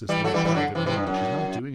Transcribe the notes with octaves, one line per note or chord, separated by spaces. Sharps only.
E3 G3
F#3 A3
E3 G3
E3 G3
D3 F#3
C3 E3
C3 E3
G2
F#2